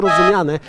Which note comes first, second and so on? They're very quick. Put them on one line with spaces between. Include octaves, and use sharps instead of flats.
E5 G#5 D#5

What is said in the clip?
rozumiane,